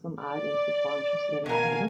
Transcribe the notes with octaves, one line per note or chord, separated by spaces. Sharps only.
D5
B2 A#4 F5 G#5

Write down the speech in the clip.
som er rundt et barn som strever med ADHD.